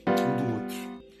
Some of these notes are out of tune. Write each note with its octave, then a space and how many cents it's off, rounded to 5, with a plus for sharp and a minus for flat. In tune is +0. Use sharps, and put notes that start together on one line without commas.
G3 +0 B3 -5 F4 +0